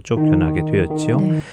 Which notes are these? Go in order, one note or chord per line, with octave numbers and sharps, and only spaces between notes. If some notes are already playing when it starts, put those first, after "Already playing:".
D#3
D#3